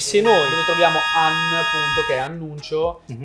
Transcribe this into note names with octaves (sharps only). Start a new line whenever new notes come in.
A#5 D#6 G#6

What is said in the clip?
se noi- dove troviamo an appunto che è annuncio Mhm.